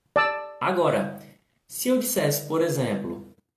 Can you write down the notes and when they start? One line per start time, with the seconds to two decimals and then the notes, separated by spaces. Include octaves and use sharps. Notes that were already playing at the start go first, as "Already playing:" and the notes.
0.16 D5 A5 E6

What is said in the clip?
Agora, se eu dissesse, por exemplo,